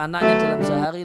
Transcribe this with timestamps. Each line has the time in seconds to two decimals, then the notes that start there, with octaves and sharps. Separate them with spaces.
0.20 F#3 A3 B3 F#4 B4 E5
0.59 D3 G3 D4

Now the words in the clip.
anaknya dalam sehari